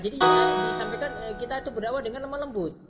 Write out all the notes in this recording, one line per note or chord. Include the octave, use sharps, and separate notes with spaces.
E3 D#4 F#4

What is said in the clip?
Jadi eh, disampaikan eh, kita itu berdakwah dengan lemah lembut.